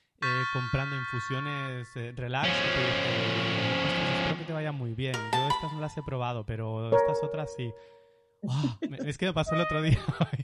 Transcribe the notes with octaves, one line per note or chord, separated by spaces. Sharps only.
C#6 F6 G6 A6 B6
F3 C#4
A#4
A5
B5
A#4 C#5
D#5